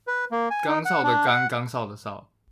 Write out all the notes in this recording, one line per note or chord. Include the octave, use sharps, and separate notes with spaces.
B4
A#3
G#5
D#4
F#5
D4
F#5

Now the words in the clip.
冈哨的冈，冈哨的哨。